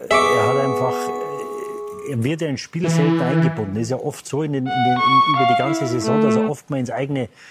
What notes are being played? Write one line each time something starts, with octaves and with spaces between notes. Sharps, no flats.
B3 G#4 E5 C#6 D6
E3
F#5
C#6
F5
E4
A3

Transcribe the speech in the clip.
er hat einfach, äh, er wird ja ins Spiel selten eingebunden. Ist ja oft so in den, in den, in, über die ganze Saison, dass er oft mal ins eigene,